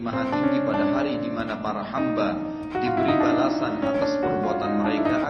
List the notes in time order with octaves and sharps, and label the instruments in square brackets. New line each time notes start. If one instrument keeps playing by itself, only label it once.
[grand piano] C4
D4
C#4
D4
D#4
F#4
F4
E4
D#4
D4
C#4
C#4
D4
F#4
F4
D#4
D4
E4
D#4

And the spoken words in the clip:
maha tinggi pada hari di mana para hamba diberi balasan atas perbuatan mereka